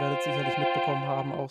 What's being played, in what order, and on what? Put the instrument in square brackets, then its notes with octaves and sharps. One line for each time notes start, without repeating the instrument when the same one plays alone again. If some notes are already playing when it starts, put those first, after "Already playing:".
Already playing: [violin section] F4 C5 G5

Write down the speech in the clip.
werdet sicherlich mitbekommen haben, auch